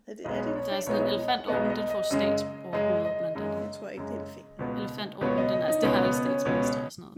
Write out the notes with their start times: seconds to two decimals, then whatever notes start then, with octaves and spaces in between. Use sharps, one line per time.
0.24 B1 B2 G#3 B3 D#5
0.40 C#5
0.56 C#5
0.86 B1 B2 G#3 B3 C#5
1.08 D#5
1.28 F#5
1.48 B1 B2 G#3 B3 D#5
1.70 D#5
1.90 D#5
2.10 F#2 C#3 G#3 D#5
2.73 F#2 C#3 G#3 D#5
3.05 D#5
3.35 F#2 C#3 G#3 D#5
3.97 F#2 C#3 G#3
4.59 C#2 B2 B3
5.21 C#2 B2 B3 C#5
5.38 D#5
5.53 D#5
5.68 D#4
5.83 C#2 B2 B3 C#4
6.05 B3
6.24 C#4
6.45 C#2 B2 B3 C#4